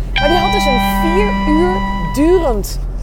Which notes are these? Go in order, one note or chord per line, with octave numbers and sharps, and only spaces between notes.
G3 G5 B5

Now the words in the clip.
Maar die had dus een vier uur durend